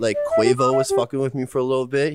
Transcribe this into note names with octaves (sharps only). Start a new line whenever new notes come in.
D5
E5
G4
D#6
E5
G4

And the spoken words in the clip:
Like Quavo was fucking with me for a little bit.